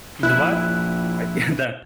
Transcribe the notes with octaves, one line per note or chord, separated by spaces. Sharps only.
A#1 E4 F#6